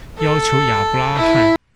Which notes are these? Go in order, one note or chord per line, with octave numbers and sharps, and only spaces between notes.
A4
E4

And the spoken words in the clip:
要求亚伯拉罕